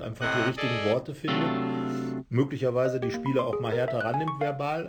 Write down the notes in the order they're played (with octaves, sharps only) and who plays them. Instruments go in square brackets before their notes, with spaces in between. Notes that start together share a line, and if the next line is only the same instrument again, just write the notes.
[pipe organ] A2 C3 D#5 F#5 F#6
G#4 A4 D5 D#5
[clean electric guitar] C3 F#3 A3 D4 F4 A4
[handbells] D#5
G4
A#3
B5
C6
G#4
A#4
E5
F#6
G#5
C#6
F5